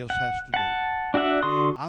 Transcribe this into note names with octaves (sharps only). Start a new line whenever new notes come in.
F#5
F#5 A5
D4 F#4 D5 E5 F#5
D3 F#4 D5 C6 D#6